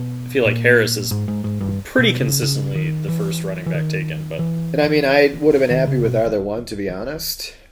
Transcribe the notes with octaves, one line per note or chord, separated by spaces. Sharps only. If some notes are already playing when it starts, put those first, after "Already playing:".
Already playing: B2
A#2
G#2
G#2
G#2
G2
B2
C#3
C#3
D#3
E3
E3
D#3
E3
D#3
C#3
B2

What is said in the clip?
I feel like Harris is pretty consistently the first running back taken, but And I mean, I would have been happy with either one, to be honest.